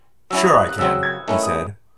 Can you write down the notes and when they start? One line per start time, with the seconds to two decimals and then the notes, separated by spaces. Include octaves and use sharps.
0.30 F#3 C#4 E4 E6
0.43 D#6
0.55 F#6
0.66 F#6
0.78 C#3 F#3 C4 E6
1.03 G#6
1.28 D#3 A3 C#4 E4
1.43 D#6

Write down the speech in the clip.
Sure I can, he said.